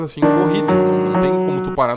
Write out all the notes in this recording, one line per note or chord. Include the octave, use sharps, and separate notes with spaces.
D#3 D4
F#3
F#3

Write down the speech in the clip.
assim corridas. Não, não tem como tu parar